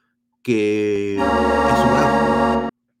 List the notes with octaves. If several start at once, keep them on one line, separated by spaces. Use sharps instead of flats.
D2 A#3 C#4 A#5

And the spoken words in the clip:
que es un gran jugador,